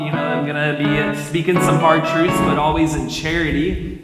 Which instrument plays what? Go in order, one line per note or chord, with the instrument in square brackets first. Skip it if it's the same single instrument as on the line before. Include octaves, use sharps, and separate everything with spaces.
[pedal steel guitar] E3 B3 E4
G#3 D4
D3 F#3 B3 E4 C#5
D5
E5
C#3 F#3 A3 C#5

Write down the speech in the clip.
You know, I'm going to be speaking some hard truths, but always in charity.